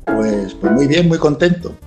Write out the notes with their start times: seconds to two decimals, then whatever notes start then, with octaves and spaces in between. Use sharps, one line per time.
0.07 C#4 E4 A4 F5 G#5
0.34 A#5
0.64 G#3 E4 F4 B4 D#5 F#5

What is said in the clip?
Pues, pues muy bien, muy contento.